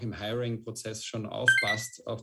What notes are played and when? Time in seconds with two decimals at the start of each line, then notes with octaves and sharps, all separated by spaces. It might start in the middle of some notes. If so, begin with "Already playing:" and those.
1.48 G6
1.58 C7
1.67 B6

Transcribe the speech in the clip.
im Hiring-Prozess schon aufpasst auf